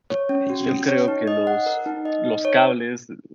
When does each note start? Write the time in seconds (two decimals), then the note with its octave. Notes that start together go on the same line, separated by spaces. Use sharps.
0.10 C#5
0.29 C#4
0.50 F#4
0.69 C#4
0.88 C#5
1.08 D#4
1.27 D#5
1.47 F#5
1.66 A#4
1.86 D#4
2.05 D#5
2.25 D#4
2.45 C#5